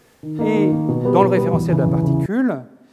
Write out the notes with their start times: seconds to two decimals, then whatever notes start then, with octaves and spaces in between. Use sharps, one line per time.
0.23 D#3
0.39 A#3 D#4
0.56 D#3
0.72 A#3 D#4
0.89 B2
1.04 G3 B3 G4
1.21 B2
1.37 G3 B3 G4
1.53 E2
1.69 C#3 E3
1.86 E2
2.02 C#3 E3